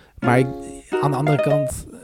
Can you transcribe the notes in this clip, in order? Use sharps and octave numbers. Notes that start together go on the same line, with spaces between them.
C#4 F4 G#4
D#4 F#4 A#4
F5
D#5
D#5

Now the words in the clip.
Maar ik, aan de andere kant,